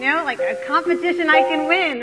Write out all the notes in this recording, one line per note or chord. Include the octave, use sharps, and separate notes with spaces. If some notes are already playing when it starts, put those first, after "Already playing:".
Already playing: G4
C5 F5
F4
C5 G5 A#5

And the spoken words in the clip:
know, like a competition I can win,